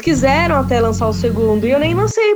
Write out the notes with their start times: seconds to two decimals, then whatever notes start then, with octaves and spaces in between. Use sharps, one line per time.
0.07 D#3
0.16 F#1 F#2 C#3 F3
1.00 D#3
1.13 F3
1.21 G#3
1.27 F#3
1.40 G#3
1.62 A#3
1.83 A#1 A#2 G#3